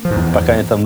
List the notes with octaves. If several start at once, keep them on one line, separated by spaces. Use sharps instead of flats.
F3
G#2
E2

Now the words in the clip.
Пока они там